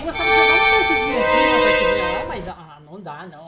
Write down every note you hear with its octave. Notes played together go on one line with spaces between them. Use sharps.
A4 G5 D6 C#7
D#4 B4 C5